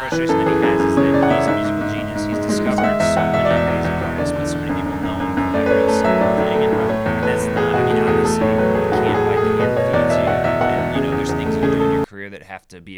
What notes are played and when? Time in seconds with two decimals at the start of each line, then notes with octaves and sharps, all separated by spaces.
0.12 E3 B4
0.29 F#2 A4
0.46 E3 G#4
0.62 F#2 G#4
0.79 F#2
0.97 C#3 C#5
1.13 C#3 D5
1.23 F#5
1.30 C#3 E5
1.47 G#2 E5
1.65 G#2
1.81 G#2
1.98 G#2
2.16 G#2
2.32 G#3
2.49 G#3
2.66 G#3
2.78 F#5
2.83 G#3 E5
3.00 E2 E5
3.16 E2 F#5
3.33 B2 E5
3.45 D5
3.51 E2
3.57 E5
3.68 E2
3.85 E2
4.01 E2
4.18 D3 D5
4.36 D3
4.52 D3
4.69 F#2
4.86 F#2
5.03 F#2
5.20 F#2
5.37 F#2
5.53 A3 D5
5.66 B4
5.70 A3 C#5
5.87 A3 A4
6.04 F#3 E5
6.21 A2 D5
6.38 A2
6.55 A3
6.72 A2
6.89 A3 C#5
7.06 E2
7.23 A3 B4
7.40 A3
7.56 E2 G#4
7.74 B2 F#4
7.90 A3 G#4
8.07 E2 G#4
8.24 A3 A4
8.41 A2 C#5
8.58 F#3 B4
8.75 A3 G#4
8.92 A2 F#4
9.05 A2 A4
9.14 G#4
9.26 A3
9.37 G#4
9.42 A3
9.60 B2 B4
9.76 B2 C#5
9.93 E2 D5
10.10 B2 E5
10.27 B2 F#5
10.44 E2 E5
10.61 B2 F#5
10.78 E2
10.95 C#3 G#4
11.12 E2
11.29 E2
11.46 A3
11.63 C#3 G#4
11.73 G#4
11.80 A4